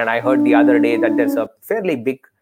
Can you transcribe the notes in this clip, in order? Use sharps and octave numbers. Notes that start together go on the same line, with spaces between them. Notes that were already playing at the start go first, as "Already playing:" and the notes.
D4
E4
D4
C#4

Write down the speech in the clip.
And I heard the other day that there's a fairly big